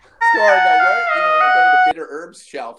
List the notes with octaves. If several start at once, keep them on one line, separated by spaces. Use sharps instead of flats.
A#5
A5
F#5
F5
D#5
F#5